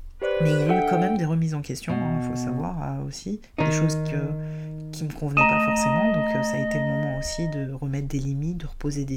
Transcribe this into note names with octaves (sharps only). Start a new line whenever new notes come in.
G4 B4 C5 D5
D4 A4 E5 F#5 G5
B2
D#3 D#4
A3 D#5 A#5 D#6 D#7 E7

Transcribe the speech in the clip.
Mais il y a eu quand même des remises en question, il hein, faut savoir euh, aussi, des choses que, qui me convenaient pas forcément. Donc euh, ça a été le moment aussi de remettre des limites, de reposer des